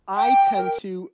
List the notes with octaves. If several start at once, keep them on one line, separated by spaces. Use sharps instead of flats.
G5
A#4